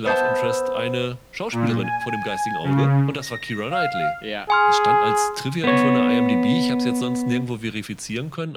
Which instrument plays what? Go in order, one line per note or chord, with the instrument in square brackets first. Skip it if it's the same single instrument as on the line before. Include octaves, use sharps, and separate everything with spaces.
[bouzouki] B3 C5 E5 A5
[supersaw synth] A#2
G#5
C#3
A#6
F5
[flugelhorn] G#4 [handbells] G#5 C6 F6
[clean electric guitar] B3 C#5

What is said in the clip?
Love Interest eine Schauspielerin vor dem geistigen Auge. Und das war Kira Knightley. Ja. Es stand als Trivia-Info in der IMDb. Ich habe es jetzt sonst nirgendwo verifizieren können,